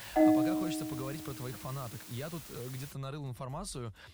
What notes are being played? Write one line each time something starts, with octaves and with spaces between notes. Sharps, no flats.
D#4 D#5 F#5